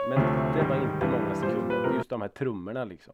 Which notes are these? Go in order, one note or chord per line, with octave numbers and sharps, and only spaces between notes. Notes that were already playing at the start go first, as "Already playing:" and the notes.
Already playing: C#5
D2 C3 F3 A3
G#2 D#3 G3
G2 E3 G3
A#2 G3 C5
B4
C3 F3 A3 A#4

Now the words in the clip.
Men det var inte många sekunder. Just de här trummorna liksom.